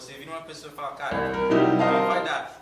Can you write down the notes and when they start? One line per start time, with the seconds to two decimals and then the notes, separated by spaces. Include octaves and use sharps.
1.11 C2
1.34 A#4
1.50 C3 F#3 G3 D#4 E4 G4
1.79 A#4 C5 D#5 F5 A5